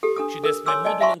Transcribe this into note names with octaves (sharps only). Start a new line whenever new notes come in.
G4 A4
D4 A4 D#6
A4 A#4
C#5 G#5 C6 D6 E6
D5 D#5 G#5 A5
E5 F5 G#5 A#5 C6 C#6